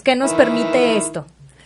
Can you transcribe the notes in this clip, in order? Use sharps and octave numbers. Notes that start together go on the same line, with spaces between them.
D#3 E3 E4